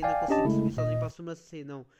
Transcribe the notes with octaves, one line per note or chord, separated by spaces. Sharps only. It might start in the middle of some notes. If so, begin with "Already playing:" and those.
D5 F5 G5 G#5
C#4 D4 G4 D#5 A5
C#3 G#3 A3 E4
A#2 D#5